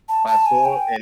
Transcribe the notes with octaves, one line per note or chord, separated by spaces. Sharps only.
A5
A5
G#5
G5